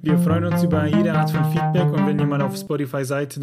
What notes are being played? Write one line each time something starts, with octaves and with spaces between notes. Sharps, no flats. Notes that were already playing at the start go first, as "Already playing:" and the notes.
F3
G#2
F3
G#2
G#3
D#3
D#3
D#3
D3
G3
D3
G3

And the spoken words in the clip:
Wir freuen uns über jede Art von Feedback und wenn ihr mal auf Spotify seid,